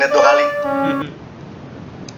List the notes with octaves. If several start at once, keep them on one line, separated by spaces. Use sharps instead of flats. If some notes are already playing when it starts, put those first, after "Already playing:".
D5
C#4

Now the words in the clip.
lihat dua kali